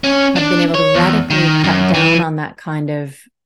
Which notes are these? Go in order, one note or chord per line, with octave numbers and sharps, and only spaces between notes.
C#4
D4
C#5
E2
D#3
F#2
E3